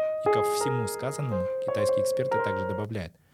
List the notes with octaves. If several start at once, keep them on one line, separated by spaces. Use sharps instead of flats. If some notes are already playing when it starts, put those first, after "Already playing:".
Already playing: D#5
G#4
A#4
C5
C#5
C5
C#5
A#4
C5